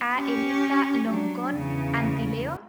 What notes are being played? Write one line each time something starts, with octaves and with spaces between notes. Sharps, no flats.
C#4 G4
F#3 D4
E2 C#3